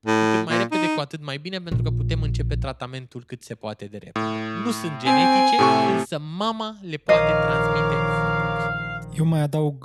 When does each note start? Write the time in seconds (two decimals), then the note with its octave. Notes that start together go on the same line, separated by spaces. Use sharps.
0.06 A2
0.49 A#2
0.71 D#4
1.71 A#1
4.16 A2
5.05 C4 G#5
5.59 A2 C3 A3 G4 C#6
7.09 A#1 D#3 A#4 C#5 D#5 F5 D6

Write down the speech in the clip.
Cu cât mai repede, cu atât mai bine, pentru că putem începe tratamentul cât se poate de repede. Nu sunt genetice, însă mama le poate transmite fătului. Eu mai adaug